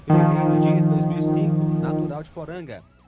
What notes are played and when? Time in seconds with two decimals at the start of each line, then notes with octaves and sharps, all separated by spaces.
0.10 D#3 F3